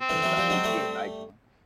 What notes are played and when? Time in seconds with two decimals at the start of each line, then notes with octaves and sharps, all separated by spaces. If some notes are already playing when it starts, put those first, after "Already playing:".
Already playing: C4
0.09 D3 E3
0.22 E3 F#3
0.37 F3 G3
0.50 F#3 G#3
0.64 G3 A3